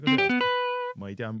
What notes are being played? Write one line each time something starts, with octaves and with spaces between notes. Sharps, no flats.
C4
G4
B3
B4